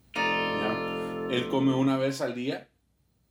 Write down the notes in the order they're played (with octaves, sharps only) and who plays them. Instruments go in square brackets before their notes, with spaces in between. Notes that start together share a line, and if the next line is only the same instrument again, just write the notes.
[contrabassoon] F1 [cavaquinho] D#4 D5 [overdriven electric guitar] F4 [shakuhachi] A4